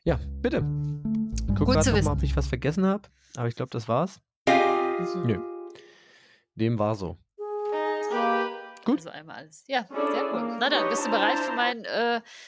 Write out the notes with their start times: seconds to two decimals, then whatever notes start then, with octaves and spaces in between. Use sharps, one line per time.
0.08 C#2
0.60 D3
1.05 A3
1.32 A1
1.48 A#1 G2 G3 G#3
2.10 C2 C#3
4.47 C4 F4 G4 G#4 D#5 F5
7.38 G#4
7.72 D#4
8.12 A#3 G4 B4
9.92 C#4 D4 E4 G#4 A4 D5
10.34 A#3
10.70 D4 D#4 G4 B4 C#5 D#5
11.00 D4 E4 F4 C5 A5 A#5